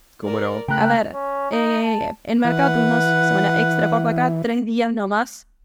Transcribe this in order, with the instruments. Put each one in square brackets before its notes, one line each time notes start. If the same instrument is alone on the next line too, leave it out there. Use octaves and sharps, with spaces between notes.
[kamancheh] A#4 D5
[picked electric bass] C#3 A3 [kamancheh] A#4 B5 [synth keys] G5 A#5 F#6
[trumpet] C#4
D#4
A5
[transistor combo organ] E3 [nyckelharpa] B4 F#5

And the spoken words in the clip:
¿Cómo no? A ver, eh, el mercado tuvimos semana extra por acá, tres días nomás.